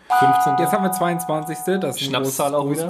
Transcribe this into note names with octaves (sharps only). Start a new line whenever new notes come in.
F#5 G#5 B5 D#6 F#6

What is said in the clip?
15. Jetzt haben wir 22. Das ist ein Schnapszahl auch großes, wieder?